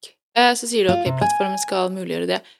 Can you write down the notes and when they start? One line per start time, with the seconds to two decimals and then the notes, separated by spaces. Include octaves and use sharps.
0.89 F4
1.06 C3
1.22 G#5